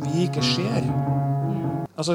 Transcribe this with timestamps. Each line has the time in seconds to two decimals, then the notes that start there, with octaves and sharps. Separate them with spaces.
0.02 C#3
0.37 B2
0.72 C#3
0.89 C#3
1.07 C#3
1.42 E3
1.52 E3
1.64 C#3